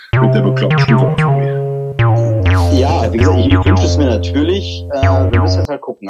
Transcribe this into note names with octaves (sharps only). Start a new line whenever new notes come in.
A#2
C3
D#3
C#3
C#3
C3
D#3
D#3
C#3
A#2
A2
A#2
A2
F#2
F2
F#2
F2
F#2
F#2
F#2
F2
F#2
F#2